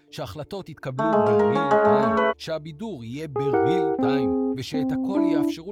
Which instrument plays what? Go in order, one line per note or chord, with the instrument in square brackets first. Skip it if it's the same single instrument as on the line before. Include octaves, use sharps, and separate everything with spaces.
[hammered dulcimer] A3
G#3
F5
A#4
C#4
G#3
A3
A3
B4
[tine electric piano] G#4
E4 G4 A#4 F#5
C4 G#4
C4
D4 E4